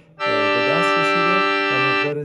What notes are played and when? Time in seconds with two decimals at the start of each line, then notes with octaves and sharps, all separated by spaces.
0.19 D4 G4 E6